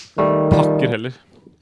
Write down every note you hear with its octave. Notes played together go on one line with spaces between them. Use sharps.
D#3 G3 A3
F3 G3